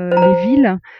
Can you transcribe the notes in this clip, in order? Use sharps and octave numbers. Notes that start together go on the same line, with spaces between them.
C5
A#5
C5